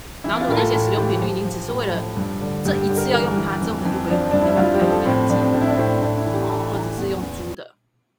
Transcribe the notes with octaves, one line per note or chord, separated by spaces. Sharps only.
E3 E4
F4
A2 A#4
A4
A2 A4
E3 G4
F3 G4
F3
A2
F3
G2
D3
G2 G4
G4
D3
A#4
E3 A#4
E3
F2
F2
F3 D4
G2 D4
E4
G2 F4
G4
F3
A4
A2 C4
F3 D4
C4
A2 D4
E4
D4
A2 C4
A2 D4
E4
E3
G4
E3 A4
E3
E2
E2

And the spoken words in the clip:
然后如果那些使用频率你只是为了这一次要用它，之后可能就不会用了，你要不要干脆跟他借？哦，或者是用租的？